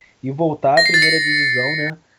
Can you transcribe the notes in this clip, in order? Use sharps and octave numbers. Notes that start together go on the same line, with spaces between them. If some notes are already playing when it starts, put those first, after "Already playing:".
A#6
C7
A6
C#7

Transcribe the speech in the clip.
e voltar à primeira divisão, né?